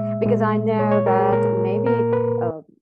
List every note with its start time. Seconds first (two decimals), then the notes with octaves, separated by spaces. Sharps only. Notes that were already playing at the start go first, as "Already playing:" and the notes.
Already playing: A#2 G#3 E5
0.25 A#2 G#3
0.78 A#2 G#3 C#5
0.92 C#5
1.06 A#4
1.19 G#4
1.32 A#2 G#3 A#4
1.87 A#2 A#3 A#4
2.13 B4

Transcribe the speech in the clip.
because I know that maybe uh,